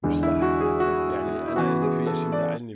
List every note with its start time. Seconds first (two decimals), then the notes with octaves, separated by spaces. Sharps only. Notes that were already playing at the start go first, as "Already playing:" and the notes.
0.04 E2 D3 G#3
0.23 E4
0.42 F#4
0.61 G#4
0.80 F#4
1.47 E4
1.56 C#3 E3 B3 F#4
1.82 G#4
2.07 A4
2.32 D5